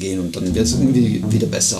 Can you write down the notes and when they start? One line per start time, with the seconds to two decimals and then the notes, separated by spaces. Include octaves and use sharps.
0.50 D#2
0.72 C3 F#3
0.85 D3
1.23 A2